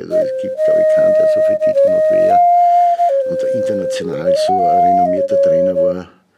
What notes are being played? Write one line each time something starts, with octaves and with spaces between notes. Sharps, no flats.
D#5
C5
D#5
D#5
C#5
D#5
F5
F5
C#5
C5
G#4
C5
C#5
D#5
F#5
F5
D#5
C#5
C#5
C#5